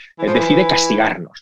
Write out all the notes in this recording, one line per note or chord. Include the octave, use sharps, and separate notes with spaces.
E3
F3
E3